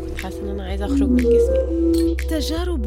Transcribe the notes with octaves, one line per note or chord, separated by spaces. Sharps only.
C#4
B3
A#4
C5
E4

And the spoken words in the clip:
حاسة إن أنا عايزة أخرج من جسمي تجارب